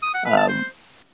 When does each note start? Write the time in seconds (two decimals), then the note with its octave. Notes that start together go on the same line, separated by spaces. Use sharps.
0.03 D#6
0.14 F#5
0.26 B4
0.37 A5
0.48 C5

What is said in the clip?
um,